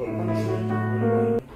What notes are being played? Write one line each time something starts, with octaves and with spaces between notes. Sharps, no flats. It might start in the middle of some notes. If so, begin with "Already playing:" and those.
A2 E4
E4
A2
F#4
A2 F#4
A#3